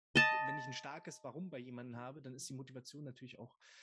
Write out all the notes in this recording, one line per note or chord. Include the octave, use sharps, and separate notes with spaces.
D#5 A5